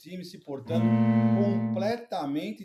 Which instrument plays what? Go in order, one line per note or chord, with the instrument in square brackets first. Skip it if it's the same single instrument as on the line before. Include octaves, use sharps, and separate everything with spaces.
[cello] A#2 A3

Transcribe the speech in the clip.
times se portando completamente